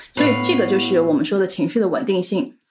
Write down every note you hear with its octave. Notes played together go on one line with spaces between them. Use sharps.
A2 B3 B4 F5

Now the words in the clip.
所以这个就是我们说的情绪的稳定性。